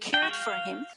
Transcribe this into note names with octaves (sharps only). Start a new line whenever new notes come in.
G5
F#4
F5